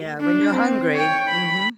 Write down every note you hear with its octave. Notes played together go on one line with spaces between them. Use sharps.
D4
C4
C#5 G5
B5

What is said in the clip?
Yeah, when has. you're hungry. Mm-hmm.